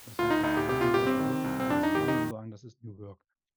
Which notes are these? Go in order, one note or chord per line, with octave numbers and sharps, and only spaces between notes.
D2 F4
D#4
D2 D#4
G4
C3 G4
F4
G1 G4
C4
D#3
C2
C4
F2 D4
D#4
D#3 G4
D#4